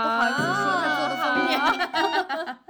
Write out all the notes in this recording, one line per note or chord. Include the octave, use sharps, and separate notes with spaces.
F#6
C#3 G3 B3
F#5
C4 C#4 F#4 G5
E4 F#5 A#5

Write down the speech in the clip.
不好意思说他做的封面，